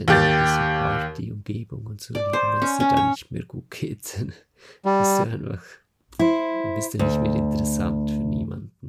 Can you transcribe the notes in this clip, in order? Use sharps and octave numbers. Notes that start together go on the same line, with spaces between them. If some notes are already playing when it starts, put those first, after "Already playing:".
D#2 G4 A6
D5
C5
C#4
C#4
C#5
G3
E4 C5
D2